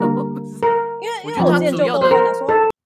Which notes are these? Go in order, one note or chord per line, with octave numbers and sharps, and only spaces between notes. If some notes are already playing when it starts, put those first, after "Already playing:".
Already playing: D3 G3 A#3 A#4
A#4
F3 C4
C5
A#4
A4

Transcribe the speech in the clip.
我不知因为因为我之前就跟我朋友讲说，